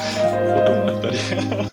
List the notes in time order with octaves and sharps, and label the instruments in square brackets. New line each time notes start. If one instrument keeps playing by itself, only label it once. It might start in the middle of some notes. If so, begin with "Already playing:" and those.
Already playing: [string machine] G#2 G3 A#3 F4 [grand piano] D#5 G5
[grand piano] D#5
F5
C5 D#5
F5
[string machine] G#2 G3 C4 [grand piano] C5 D#5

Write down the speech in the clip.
こともあったり